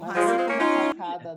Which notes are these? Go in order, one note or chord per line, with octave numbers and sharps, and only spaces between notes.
F3 G#3 F4
G3 A#3
G#3 C4
A#3 C#4
C#4 D#4 F4